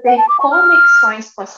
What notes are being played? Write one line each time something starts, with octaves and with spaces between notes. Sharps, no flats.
F#5
A5
D6
C#6
F6